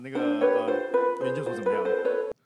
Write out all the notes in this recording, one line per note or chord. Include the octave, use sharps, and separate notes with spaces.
D4 C5
G4 B4 C#5
F4 C5
F4 B4
G#4 C5
F4 C5
B4
A4
C5
A4
B4 C#5